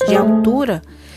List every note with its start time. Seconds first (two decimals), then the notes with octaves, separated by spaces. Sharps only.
0.01 C5
0.08 G#3
0.15 G#4
0.22 A3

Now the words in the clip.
de altura